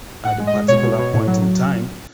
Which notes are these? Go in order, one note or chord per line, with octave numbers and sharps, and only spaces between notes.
A2 F#5
G#3
D#5
G#3
B2 C#5
B2
B2
A2
F#3
F#3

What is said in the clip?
at a particular point in time